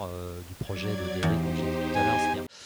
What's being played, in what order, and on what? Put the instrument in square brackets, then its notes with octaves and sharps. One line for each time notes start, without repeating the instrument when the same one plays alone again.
[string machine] F#3 D5 G#6
[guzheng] E2 [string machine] D#4 G4 C5
[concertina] G#5